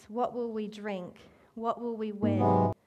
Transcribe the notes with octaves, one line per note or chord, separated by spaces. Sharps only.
G#2 A#3
C3 F#3 G#3 B3